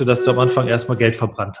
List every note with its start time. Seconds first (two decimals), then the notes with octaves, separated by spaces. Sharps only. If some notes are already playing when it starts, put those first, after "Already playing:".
0.16 F#4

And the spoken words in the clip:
du, dass du am Anfang erstmal Geld verbrannt